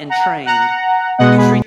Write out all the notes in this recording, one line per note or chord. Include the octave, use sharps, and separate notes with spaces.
F#5 A#5
F#5 A#5
B2 G#3 B3 D#5 F#5
G#4 B4